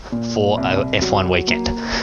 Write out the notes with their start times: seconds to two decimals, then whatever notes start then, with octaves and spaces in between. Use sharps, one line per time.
0.12 A#2
0.57 C2
1.02 F#3
1.47 A#3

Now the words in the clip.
for a F1 weekend.